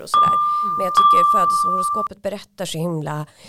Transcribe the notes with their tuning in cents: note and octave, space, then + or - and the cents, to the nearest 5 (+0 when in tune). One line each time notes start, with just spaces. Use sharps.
D6 +25
D6 +5